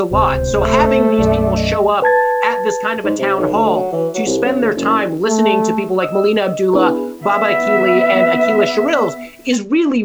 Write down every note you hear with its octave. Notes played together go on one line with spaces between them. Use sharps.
D1 C#2 C3 C5
A3
B1 F#2 D5
D#5
B4 A5 G#6 A6
G#2
C3
B1
D2
F#3
E3
F#3
C2
C#3
D2
F#1
A3
D#5 E6
B3 D4 E4 G#4 B4
B3 E5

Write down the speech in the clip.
a lot. So having these people show up at this kind of a town hall to spend their time listening to people like Melina Abdullah, Baba Akili, and Aqeela Sherrills is really,